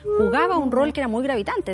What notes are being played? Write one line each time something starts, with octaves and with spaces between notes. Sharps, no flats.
G#4
A#4
A#4
C#4
A#3